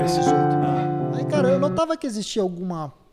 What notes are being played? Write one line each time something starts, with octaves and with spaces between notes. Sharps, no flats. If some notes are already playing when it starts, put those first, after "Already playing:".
Already playing: F3 F#5
G5
D3 F#5
F3 F#5
C3
F#3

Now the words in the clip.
2018. Ah, Aí, cara, eu notava que existia alguma